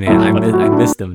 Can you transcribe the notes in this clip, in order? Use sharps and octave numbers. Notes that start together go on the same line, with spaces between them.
A2 F#3 A3 E4
F#4
E4
D4